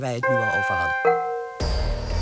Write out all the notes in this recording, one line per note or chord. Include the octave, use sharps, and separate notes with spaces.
C5 G5
A#4 F#5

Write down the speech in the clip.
wij het nu al over hadden.